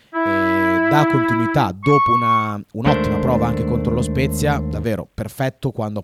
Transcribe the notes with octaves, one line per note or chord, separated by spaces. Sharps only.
E4
C#6
D#2 G#3 A3 D4 A#4 C5